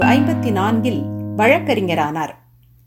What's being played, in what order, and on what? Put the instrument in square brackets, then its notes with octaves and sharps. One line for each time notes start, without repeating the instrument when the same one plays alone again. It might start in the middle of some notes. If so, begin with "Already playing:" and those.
[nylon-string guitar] G#2 [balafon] B3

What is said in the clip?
ஐம்பத்தி நான்கில் வழக்கறிஞரானார்.